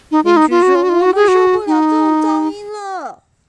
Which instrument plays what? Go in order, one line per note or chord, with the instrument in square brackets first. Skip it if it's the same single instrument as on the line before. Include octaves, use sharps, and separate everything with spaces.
[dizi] D#4
F4
D#4
F4
F#4
F4
F#4
F4
F#4
G#4
F#4
D#4